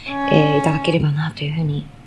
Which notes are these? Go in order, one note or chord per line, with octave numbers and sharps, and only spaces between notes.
C#4